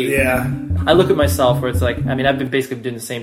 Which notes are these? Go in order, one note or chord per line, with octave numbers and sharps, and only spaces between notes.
F2 B3 C#4
B3 C#4
C#3
C4 D4
F2 D4
C#4
C#3 C4 D4
F2
C#3
F2 C#4
D4
C#4
C#3 D4
B3 C#4
C4 D4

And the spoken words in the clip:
Yeah. I look at myself where it's like, I mean, I've been basically doing the same